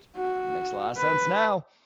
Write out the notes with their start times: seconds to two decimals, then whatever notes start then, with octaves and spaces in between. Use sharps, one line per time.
0.17 F#4
0.97 B4